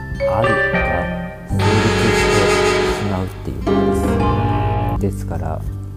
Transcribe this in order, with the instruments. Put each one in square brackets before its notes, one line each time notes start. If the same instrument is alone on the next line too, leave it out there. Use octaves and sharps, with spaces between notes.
[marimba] C#5
[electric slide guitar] G4 D5
F3 D#5 G5
[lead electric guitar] F#3 A4 [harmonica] G#3
[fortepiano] A#2 C#3 G#3 [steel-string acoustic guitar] G3
[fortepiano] G2 A#3 [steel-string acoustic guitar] A#2 C4
[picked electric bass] A#1 [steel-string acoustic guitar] D4 [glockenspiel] G#5 C6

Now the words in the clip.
あるが成立してしまうっていうことです。ですから